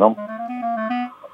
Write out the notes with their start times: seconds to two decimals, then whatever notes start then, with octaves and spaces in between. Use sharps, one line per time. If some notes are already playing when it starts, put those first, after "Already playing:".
0.17 G#3
0.28 A3
0.38 A#3
0.49 B3
0.62 A#3
0.76 A3
0.90 B3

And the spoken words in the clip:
them.